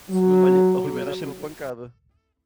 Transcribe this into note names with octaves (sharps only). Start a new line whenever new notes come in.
F#3